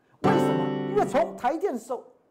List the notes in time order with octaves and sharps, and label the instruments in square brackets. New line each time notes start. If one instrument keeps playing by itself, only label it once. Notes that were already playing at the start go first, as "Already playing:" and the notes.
[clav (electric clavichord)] D3 C4 A4 [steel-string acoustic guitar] G3 F#4